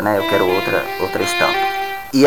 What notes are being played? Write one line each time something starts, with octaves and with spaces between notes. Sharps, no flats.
E4
F4
G4
F4
G4